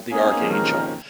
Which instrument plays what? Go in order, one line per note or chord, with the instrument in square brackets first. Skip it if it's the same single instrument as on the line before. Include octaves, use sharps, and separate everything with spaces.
[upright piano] A#3 C#4 [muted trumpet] G#4
[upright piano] C4 D#4
A#3 C#4
F3 G#3
[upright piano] D#3 [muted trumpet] A#4
[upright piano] C#3 F3
D#3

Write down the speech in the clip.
the archangel.